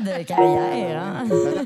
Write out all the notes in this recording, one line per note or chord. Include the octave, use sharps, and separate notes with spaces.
G#5
F4 A#4 C#5 F#5 A#5
F4 G#4 C#5